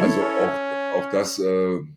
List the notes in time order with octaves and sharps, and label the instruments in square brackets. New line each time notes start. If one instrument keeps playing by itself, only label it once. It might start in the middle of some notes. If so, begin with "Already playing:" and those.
Already playing: [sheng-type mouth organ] E4 A4 C#5
[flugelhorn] C#4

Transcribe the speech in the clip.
Also auch, auch das äh,